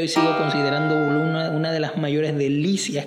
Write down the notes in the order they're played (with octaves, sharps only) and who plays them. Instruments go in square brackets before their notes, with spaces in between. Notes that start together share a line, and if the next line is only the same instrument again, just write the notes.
[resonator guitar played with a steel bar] D#4 E4 G4 [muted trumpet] F5